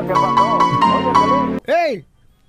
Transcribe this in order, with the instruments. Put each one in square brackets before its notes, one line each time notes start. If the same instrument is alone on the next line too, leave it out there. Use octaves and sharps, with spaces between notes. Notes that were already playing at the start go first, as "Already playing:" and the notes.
Already playing: [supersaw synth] C#3 F3 A#3 D4
[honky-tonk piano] B5 C#6
B5 C#6
B5 C#6
[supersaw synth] F#2 D3 F#3 A3 C4 [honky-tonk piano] A#5 C6
[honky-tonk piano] B5 C#6